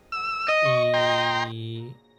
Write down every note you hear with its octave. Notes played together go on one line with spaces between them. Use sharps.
E6
D#5
C#6
G5 A#5 C6